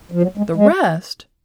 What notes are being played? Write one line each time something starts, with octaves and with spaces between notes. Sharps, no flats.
F3
F#3
G#3
G#3